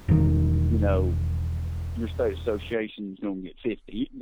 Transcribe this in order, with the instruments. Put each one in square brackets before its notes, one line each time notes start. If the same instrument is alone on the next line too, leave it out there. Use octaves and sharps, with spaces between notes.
[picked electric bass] E1 D#3